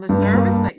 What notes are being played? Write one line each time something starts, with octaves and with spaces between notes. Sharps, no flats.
G2
A#3